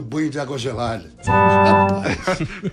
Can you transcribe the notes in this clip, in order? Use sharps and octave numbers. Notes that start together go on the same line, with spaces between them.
G2 A#2 F#3 G3 B3 A5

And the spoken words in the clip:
banho de água gelada. Rapaz,